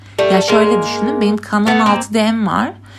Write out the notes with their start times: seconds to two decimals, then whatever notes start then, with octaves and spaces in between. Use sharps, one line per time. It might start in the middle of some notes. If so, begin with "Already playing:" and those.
0.19 G3 A3
0.48 G#3 A#3
1.67 A3 B3
1.86 A#3 C4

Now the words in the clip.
Ya şöyle düşünün benim Canon 6D'm var